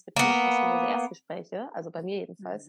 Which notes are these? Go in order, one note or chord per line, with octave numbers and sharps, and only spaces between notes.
A#3 B3